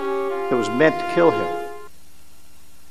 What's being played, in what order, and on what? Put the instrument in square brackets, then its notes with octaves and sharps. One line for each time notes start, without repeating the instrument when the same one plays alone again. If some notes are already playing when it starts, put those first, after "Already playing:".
Already playing: [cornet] C#4 [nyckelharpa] G4
[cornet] F4
[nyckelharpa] G#4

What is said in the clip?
that was meant to kill him.